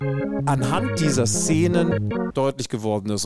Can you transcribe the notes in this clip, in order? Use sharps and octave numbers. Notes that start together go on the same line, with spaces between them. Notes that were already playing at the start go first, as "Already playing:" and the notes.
C#3 G#4 C5
G#3 C#4
C#3
G#3 C#4
G#2 A#4 C#5
F3 G#3
G#2
F3 G#3
G#2
F#3 A#3
G#2 A#4 C#5
F#3 A#3 A#4 C#5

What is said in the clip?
anhand dieser Szenen deutlich geworden ist.